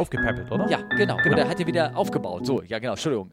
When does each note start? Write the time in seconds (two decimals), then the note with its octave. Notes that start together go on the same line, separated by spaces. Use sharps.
0.17 B2 G#6
0.54 G#3 B3
0.91 B2 A6
1.19 A6
1.28 G#3 B3
1.66 B2
2.03 G#3 B3
2.40 B2